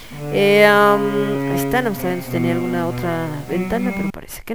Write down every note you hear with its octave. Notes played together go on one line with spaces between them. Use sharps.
D3
C#3
C3
B2
B2
F#3
G3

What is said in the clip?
Eh, ahí está, no me está viendo si tenía alguna otra ventana, pero parece que